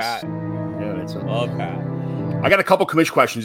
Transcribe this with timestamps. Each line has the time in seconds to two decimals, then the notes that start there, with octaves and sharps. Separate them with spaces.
0.22 A2 E3 D#4
0.71 A2 E3
1.16 C#4
1.20 C3 E3 D4
1.69 C3 E3
2.18 A2 E3 D4